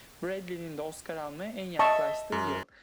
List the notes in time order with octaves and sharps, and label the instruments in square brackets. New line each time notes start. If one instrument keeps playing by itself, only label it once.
[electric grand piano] D#5 E5 [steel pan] A5 C#6
[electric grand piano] F#2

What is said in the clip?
Bradley'nin de Oscar almaya en yaklaştığı yıl.